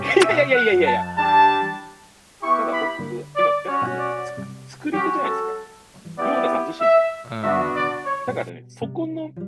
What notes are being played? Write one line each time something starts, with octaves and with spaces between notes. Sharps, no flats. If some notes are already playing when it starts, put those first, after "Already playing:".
Already playing: C#4 G4
E5
F#5
A5
G3 D4 G4 A5
B3 E4 G4 C#6
B5
D5
C#4 F#4 C#5
D5
C#4 F#4 G4
A4
B3 E4 G4 D5
E5
B3 D4 F#4 E5
D5
C#5